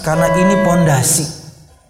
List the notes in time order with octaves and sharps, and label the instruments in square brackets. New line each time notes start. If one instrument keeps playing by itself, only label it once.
[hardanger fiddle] E4 [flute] C#5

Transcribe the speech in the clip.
Karena ini pondasi.